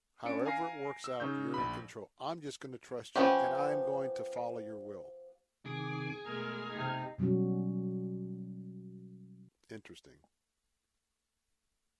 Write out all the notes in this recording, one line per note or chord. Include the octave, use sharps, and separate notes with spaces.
C#4 D4 C#7 D7
F5 G#5 A#5 A#6 C7
E6
C#3 D#4 C#6 E6 G6
A#1 B5
F3 F#3 B3 C#4 G4
C3 D#3 G#4 D6
B2 G#3 A3 A#4 F6 G#6
C3 D#4
B2 F#3 G3 C#4 F#4